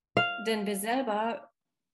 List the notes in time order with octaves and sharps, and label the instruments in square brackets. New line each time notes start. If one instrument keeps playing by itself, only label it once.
[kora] F5